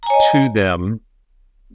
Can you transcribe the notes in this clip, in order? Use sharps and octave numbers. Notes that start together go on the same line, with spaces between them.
C#5 D#5 G#5 A#5